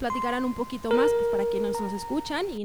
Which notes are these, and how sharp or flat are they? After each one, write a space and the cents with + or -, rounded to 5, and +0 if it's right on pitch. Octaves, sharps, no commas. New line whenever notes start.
C6 -10
A#4 +10
A#5 -15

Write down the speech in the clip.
platicaran un poquito más, pues para quienes nos escuchan y